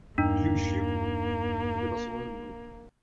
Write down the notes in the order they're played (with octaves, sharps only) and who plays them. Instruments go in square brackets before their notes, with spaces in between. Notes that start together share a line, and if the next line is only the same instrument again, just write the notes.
[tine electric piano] E2 G2 D#4 [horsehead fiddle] A#3 [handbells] D4